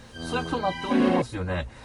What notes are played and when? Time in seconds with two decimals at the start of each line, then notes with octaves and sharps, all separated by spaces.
0.11 E2 G6
0.55 G5 B5
0.87 A3 B3 C#4 F#4 C5 C#5